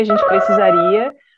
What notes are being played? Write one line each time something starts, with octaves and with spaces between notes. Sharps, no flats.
E5
D#5
C#5
F#5
E5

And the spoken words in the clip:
a gente precisaria